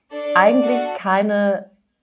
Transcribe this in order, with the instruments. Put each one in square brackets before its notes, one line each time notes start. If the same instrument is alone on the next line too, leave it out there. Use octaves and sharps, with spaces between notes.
[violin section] D4 A4 D5
A3 D4 F#4 A4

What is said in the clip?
eigentlich keine